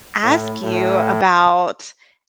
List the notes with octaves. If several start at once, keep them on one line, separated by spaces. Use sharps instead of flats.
A2
A2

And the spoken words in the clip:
ask you about